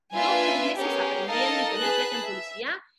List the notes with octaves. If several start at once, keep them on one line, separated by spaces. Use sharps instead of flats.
A#3 D4 F4 B4 E5 G#5
B3 C#4 G4 G#4 A#4 C#5
D#4 A4 A#4 D#5 F5 A5
G#4 B4 A5 F#6
E5